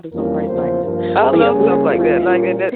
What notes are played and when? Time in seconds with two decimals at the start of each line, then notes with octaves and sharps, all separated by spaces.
0.12 F2 E3 G3 A#3 C#4 A#4
0.47 E2 C#3 F3 A#3 C#4 C5
0.83 G2 F3 A#3 A#4
1.18 G2 G3 C4 G#4
1.53 C#3 G3 A#3 C#4
1.89 E2 E3 G#3 C4 F4
2.23 A#2 G3 A#3 C#4 F4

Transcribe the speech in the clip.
do something crazy like this. I But yeah, love we stuff like that. Like and that